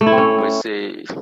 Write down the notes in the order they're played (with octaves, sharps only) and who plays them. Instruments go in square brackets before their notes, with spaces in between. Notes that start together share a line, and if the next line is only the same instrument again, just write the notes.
[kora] A3
E4
C4
C#4